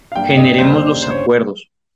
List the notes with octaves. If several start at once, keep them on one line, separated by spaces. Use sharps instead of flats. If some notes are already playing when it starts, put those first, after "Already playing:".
F5
G2 G3 A#3 G5
D#5
D#2 C#3 G3 A#3 C5
G1 C#3 C5 C#5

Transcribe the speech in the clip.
generemos los acuerdos